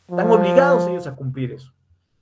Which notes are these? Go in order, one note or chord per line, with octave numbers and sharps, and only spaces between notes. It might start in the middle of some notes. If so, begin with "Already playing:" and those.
F3